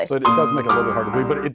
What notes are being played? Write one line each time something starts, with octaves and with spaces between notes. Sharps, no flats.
A#2 C6 D#6
C2 D6 F6
C2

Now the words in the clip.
Um, so it, it, does make it a little bit hard to believe, but it